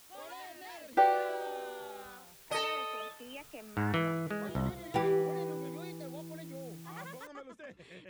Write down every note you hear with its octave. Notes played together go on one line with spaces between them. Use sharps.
F#4 G4 B4 D5
A4 D#5
G#2
E3
G#3
C2
E3 G4